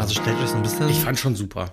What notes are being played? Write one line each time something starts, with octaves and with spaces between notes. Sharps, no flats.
D#3 F3 G#3 A#3 D#4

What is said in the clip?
Also stellt euch so ein bisschen ich fand schon super.